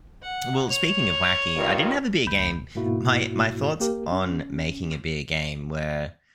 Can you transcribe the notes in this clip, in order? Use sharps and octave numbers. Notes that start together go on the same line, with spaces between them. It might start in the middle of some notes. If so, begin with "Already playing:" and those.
F#5
C#5 F7
G2 D#3 F4
G1 D2 B5 G6
G#2 B2 A#3 E4 F#4
A#3 G4 A#4
C#4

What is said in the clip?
Well, speaking of wacky, I didn't have a beer game. My my thoughts on making a beer game were